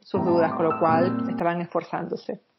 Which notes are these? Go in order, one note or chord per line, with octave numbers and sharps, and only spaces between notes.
A2 G3 C4 A#5
A5
C6
D6
E6
A#2 G3 C4